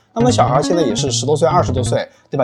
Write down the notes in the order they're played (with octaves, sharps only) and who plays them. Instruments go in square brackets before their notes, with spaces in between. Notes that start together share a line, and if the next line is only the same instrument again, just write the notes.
[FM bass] C#3
G#2
A#2
C#3
D#3
C#4
D#4
C#4
A#3
C#3
A#2
C#3
G#2
F#2
G#2
A#2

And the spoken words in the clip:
那么小孩现在也是十多岁、二十多岁，对吧？